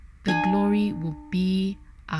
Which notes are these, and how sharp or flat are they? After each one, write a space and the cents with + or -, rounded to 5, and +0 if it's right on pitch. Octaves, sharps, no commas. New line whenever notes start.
D4 +40 G#5 +0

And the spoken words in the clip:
the glory will be a